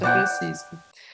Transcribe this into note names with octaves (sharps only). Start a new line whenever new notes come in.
D5 F#5 G5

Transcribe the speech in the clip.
da Francisco.